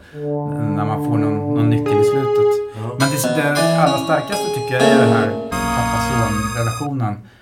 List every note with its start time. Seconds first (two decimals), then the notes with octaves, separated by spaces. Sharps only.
0.14 D3
1.86 G#4
3.00 C5 B5
3.24 B2
3.55 E3 D5 G#5 C6
3.87 C#4
4.32 G#4 G#5
4.80 A#2 C#3 A3 G#4
5.52 B1 F#2 A#3 C#5 D#6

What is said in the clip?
När man får någon, någon nyckel i slutet. Ja. Men det, det allra starkaste tycker jag är det här pappa-son-relationen.